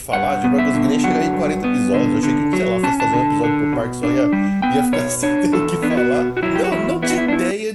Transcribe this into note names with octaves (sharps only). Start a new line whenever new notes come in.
G2 F#5
B3
E5
D3
F#3 F#5
G2
B3
D3
D3
F#3
C#4 A5
A5
D3
D3
B2
D4
G3
B3 G5
B2 C#5
D4 C#5
E2 A4
B3 D4
E4
F#4
B2
F#4
F#3 E4
G4
F#4
E2 E4
B3 E4
F#4
E4
D4
E4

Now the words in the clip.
falar, a gente não vai conseguir nem chegar em 40 episódios. Eu achei que a gente, sei lá, fosse fazer um episódio por parque, só ia, ia ficar sem ter o que falar. Não, não tinha ideia